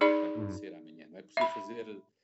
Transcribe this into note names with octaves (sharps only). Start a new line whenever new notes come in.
D#4 G#4 D5 B5
E5 B5